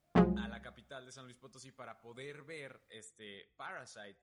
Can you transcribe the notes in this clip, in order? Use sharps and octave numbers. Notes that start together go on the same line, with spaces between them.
C2 F3 F#3 G#3